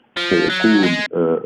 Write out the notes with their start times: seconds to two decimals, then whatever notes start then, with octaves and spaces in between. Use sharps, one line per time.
0.17 F3
0.50 F#3
0.83 G#3